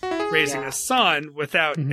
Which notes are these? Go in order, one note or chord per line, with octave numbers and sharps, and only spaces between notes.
F#4
E4
G#4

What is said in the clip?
raising Yeah. a son without Mhm.